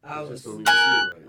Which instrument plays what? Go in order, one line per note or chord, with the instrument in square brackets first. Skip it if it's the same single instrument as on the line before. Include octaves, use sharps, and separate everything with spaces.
[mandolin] A#4 G#5 [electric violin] F#6